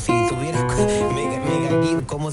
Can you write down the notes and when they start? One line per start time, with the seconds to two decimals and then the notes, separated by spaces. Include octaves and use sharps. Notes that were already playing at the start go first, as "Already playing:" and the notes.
0.09 F4
0.32 F4
0.54 B2
0.78 G#3
1.00 F4
1.24 C4
1.47 E3
1.70 E3